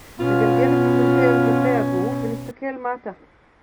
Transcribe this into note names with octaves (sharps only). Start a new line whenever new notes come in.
B2 B3 C#4 F4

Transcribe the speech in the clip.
נגלגל את הסנטר כלפי הגוף ונסתכל מטה.